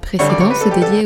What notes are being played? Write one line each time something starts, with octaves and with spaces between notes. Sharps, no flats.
D2 D3 G3 C#5
D5
C#5
B4
A4
G4
A4